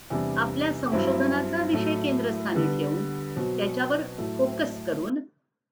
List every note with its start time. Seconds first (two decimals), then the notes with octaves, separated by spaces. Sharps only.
0.10 E2 C3 G3 D4
0.92 G2 F#3 C4 E4
1.73 A2 F#3 A3
2.55 D3 G3 B3
3.36 B2 F#3 C4
4.18 A2 F#3 A3 E4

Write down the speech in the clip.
आपल्या संशोधनाचा विषय केंद्रस्थानी ठेवून त्याच्यावर फोकस करून